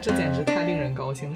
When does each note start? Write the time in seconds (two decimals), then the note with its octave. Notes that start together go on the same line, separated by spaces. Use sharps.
0.09 F2
0.47 D4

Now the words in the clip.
这简直太令人高兴了！